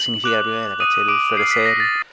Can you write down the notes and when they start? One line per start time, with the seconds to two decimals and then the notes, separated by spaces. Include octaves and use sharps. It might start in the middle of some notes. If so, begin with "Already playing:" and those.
Already playing: F#7
0.24 D6 F#6
0.80 D#6 D#7
1.08 D6 D7
1.37 D6 F6 C7
1.51 B6
1.66 A#6
1.80 A6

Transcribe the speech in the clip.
significa la primavera, ¿cachai? El florecer.